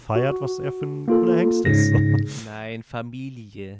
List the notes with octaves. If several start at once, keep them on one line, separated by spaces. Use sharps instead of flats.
F#4
A#3 F4 A4
G#2 C#3 A#6